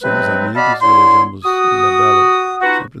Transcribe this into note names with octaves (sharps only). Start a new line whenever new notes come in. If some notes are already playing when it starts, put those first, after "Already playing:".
C3 F#3 G#3 C4 B4
F#4 D5 D#5 F5 A5 B5
D3 E4 C#5 C6
F#4 D#6
B3 D#4 F4 F#4